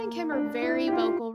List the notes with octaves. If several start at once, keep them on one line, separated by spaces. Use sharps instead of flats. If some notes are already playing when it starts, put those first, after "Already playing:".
Already playing: A#3
D4
E4
G4
F4